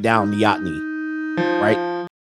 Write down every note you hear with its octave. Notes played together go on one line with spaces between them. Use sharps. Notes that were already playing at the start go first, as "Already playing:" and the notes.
D#4
F3